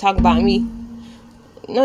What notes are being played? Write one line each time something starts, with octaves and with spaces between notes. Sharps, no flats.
A#3